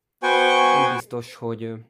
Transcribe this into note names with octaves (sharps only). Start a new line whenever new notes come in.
B3 F#4 C5 G5 G#5 C#6